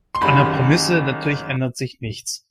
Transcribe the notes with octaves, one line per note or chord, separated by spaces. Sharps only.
C6
F#1 F#2 D#3 G3 B5